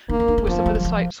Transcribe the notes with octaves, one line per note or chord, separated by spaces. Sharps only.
A#3 D#4
C#4
D#4
C#4
F3 B3
G#3
F#3
F3